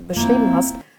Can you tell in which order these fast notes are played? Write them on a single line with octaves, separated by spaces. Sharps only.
F4 A#3 E4 C4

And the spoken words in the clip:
beschrieben hast,